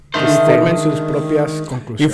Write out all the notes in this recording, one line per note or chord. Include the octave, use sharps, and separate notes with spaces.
D3 D#3 G#3 A3 C5